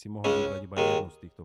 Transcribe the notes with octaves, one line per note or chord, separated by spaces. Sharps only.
C#2 C#3 G#3 C#4
D#2 D#3 G#3